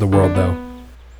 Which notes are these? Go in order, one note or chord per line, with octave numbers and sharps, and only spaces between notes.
D3
D4
B3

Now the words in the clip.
the world, though.